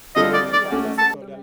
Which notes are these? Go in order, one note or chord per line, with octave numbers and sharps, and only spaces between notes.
D3 G3 C4 F4 A4 D#5
D5
D5
A3 C#4 F#4
A5